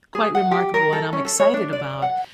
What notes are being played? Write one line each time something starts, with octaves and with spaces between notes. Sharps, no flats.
G#4
F#5
G4
A#4
A4
C#4
A4
C#5
D4
D5
F#5